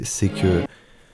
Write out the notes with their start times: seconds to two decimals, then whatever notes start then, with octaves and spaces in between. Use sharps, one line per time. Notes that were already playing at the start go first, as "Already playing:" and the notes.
0.20 C3 D#3 G#3 C#4 F5